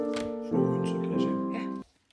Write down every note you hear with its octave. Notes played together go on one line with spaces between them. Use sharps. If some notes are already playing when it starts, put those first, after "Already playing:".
Already playing: A#3 D4 A4 D5
F3 A3 C4 G4 A#4
G3 C4 E4 G4